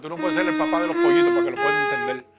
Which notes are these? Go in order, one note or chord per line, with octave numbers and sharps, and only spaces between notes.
D#4
F4
G#4